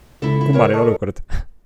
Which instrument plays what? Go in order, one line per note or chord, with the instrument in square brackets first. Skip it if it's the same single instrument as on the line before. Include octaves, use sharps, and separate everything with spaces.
[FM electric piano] C#2 [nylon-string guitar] E4 A4
[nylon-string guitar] E4
A#4 C#5
[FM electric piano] A4 D#5 C#6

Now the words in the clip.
kummaline olukord